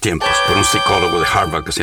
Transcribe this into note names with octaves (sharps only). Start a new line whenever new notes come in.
B4 C#5 G5 A5 D6